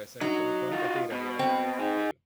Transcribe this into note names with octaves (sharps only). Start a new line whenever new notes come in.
F#3 D#4
F4 F#4
B2
C4
D#4 G#4